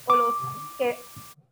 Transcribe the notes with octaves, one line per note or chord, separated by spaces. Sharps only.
D6